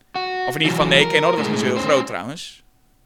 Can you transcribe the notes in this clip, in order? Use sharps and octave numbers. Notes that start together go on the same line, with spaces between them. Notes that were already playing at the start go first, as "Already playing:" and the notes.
F#4
E3 F#3
A#4
A2 G#3
C#4 C5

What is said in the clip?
Of in ieder geval, nee, Kane Hodder was niet zo heel groot trouwens.